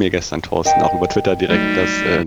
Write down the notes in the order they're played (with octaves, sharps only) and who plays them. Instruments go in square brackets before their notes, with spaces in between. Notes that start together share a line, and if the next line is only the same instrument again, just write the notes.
[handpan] A#4 [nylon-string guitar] D#5 G5 A5
[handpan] F#3 A3 D#4 [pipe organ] G3